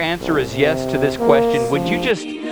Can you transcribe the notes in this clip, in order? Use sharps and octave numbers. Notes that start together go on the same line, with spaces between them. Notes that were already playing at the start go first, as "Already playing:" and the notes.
C2
C3
A#3
F3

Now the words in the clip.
answer is yes to this question, would you just